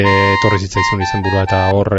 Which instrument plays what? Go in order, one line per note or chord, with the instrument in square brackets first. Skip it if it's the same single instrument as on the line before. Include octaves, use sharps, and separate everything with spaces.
[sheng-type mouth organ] A#5 C6
A#5 C6
G5 A5
G#5 A#5
G5 A5